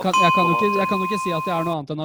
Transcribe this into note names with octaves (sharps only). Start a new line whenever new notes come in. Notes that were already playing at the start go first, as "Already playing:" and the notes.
C6 D#7